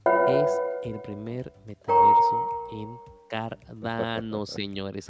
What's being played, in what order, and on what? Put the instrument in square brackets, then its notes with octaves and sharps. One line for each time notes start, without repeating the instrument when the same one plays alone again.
[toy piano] B4 C#5 E5 F#5 G5 B5
F4 A#4 C#5 G5 A#5 C#6